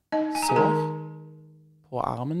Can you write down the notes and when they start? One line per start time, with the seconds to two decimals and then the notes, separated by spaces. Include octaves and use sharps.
0.12 D#4 D#5
0.35 G#5
0.42 A#5
0.49 G#4 G#5
0.56 D#3 G#3 D#4 A#4 A#5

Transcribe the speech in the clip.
sår på armen